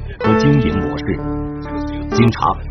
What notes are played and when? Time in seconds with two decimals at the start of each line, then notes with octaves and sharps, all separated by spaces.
0.20 B4
0.24 A3 A4
0.71 D3
1.19 D3
1.65 D4
2.12 A3 G4